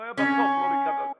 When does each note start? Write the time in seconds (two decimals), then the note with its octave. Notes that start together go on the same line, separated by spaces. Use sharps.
0.17 C#4